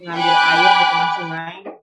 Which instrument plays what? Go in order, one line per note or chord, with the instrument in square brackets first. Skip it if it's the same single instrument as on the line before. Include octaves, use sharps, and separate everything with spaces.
[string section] G5 G#5 B5 D6 F#6